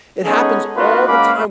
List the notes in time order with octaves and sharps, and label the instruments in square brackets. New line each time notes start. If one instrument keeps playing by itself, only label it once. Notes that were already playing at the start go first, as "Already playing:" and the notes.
[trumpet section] G#3 B3 C#4 D#4 G#4 A4
A#3 D#4 F4 F#4 A#4 B4
G#3 A#3 C#4 F5 B5 D6